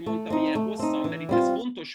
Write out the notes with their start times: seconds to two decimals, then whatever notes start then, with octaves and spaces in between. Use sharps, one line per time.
0.06 A3
0.30 C4 D#4
0.55 A3
0.79 C4 D#4
1.04 E3
1.29 G3 C4 F4